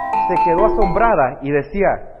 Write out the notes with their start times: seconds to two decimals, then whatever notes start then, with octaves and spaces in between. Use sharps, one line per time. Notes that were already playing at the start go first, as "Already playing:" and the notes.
Already playing: C4 E4 F5
0.13 A5
0.36 A5
0.58 F4
0.82 G5